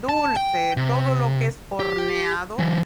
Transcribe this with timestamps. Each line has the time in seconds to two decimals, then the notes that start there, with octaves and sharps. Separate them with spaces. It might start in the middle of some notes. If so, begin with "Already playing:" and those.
0.09 A5
0.37 G5
0.77 C3
1.80 G4
2.59 E3 F#3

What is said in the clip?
dulce, todo lo que es horneado,